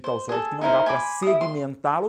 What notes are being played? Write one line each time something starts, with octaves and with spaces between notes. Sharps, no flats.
C5
G#4 A4
D#4 E4 A#4 C5
G#5 B5 C6 D6
E4 D#6
C6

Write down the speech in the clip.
tal sorte que não dá para segmentá-lo